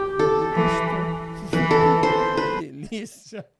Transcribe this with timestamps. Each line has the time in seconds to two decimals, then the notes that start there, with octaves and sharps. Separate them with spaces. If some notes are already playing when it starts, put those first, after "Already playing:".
Already playing: G4
0.19 A4
0.53 E3
1.53 E3 B4
1.71 A4
2.03 C5
2.37 B4